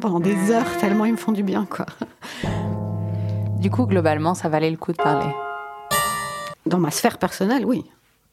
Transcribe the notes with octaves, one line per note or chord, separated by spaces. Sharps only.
E3
F4
G#2 E3 F3
G#4 F5 C6
D5 A#5 B5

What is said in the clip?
pendant des heures tellement ils me font du bien quoi. Du coup, globalement, ça valait le coup de parler? Dans ma sphère personnelle, oui.